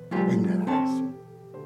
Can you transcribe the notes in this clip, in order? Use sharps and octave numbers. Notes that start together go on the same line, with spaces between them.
F#3 G#3 F4 G4
C4 C#5 A5